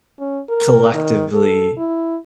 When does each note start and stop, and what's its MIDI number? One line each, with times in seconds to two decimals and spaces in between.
0.20 0.41 61
0.49 0.92 70
0.93 1.25 51
1.34 1.72 69
1.78 2.18 64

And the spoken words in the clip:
collectively